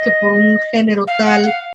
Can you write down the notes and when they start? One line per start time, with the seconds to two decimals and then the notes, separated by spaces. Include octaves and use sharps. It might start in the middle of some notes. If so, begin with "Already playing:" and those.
Already playing: D#5
1.07 F5
1.25 F#5
1.45 F5